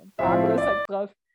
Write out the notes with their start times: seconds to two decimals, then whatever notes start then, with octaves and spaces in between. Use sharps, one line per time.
0.19 A2 F3 C4 E5
0.58 D5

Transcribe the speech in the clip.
Und der andere sagt drauf,